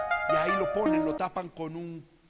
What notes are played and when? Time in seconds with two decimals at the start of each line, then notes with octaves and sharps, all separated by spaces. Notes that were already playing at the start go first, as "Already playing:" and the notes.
Already playing: D#5 F5 F#5 G#5
0.11 F5
0.29 D#5
0.48 D5
0.86 D#4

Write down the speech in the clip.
y ahí lo ponen, lo tapan con un,